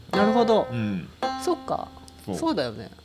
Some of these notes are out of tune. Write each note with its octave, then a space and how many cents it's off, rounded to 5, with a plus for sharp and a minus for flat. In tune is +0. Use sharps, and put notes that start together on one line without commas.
C4 -25
C4 +10